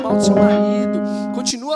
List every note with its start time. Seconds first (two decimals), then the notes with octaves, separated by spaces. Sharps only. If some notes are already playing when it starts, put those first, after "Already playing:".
Already playing: C4
0.10 G#3
0.23 G3
0.37 G#3